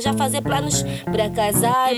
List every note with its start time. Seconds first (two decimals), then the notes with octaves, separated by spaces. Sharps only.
0.06 A2 A3
0.45 A#1 D3
0.72 B1 C#3
1.07 F1 F3
1.54 B2 D#3 F#3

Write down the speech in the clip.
já fazer planos para casar,